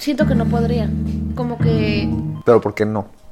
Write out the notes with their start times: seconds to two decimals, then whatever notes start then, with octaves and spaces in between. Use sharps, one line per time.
0.20 D#2 D#3 G3 A3
1.60 G#1 D#2 A2 D#3